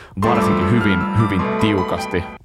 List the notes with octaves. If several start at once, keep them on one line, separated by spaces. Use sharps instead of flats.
G2 F3 A3 C6
E6
D6
E6
F6
E6
D6
B2 A3 C6
B5
B5
G5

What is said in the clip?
varsinkin hyvin, hyvin tiukasti,